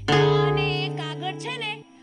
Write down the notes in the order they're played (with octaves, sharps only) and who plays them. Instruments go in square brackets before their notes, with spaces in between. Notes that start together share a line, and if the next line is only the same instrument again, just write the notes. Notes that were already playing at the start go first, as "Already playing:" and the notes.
[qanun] D3 G#4